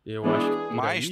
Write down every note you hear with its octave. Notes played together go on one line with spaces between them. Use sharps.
E3 G#3 B3 D4 G#4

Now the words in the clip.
Eu acho que. Mais, aí...